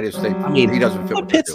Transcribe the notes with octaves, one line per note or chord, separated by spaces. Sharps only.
F#3 G3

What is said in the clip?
just think. I mean, he doesn't fit what Pitts,